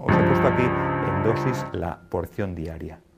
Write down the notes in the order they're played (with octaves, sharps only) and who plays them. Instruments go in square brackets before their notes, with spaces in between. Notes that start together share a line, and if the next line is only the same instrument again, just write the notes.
[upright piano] C#2 G2 F3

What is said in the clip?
Os he puesto aquí en dosis la porción diaria,